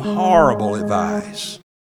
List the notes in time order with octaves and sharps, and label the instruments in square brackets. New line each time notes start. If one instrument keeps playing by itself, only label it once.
[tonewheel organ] G#3